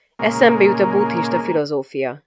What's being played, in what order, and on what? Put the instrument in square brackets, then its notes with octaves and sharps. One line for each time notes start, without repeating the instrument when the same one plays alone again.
[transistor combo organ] A#2 C#3 G#3 A#3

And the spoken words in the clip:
Eszembe jut a buddhista filozófia.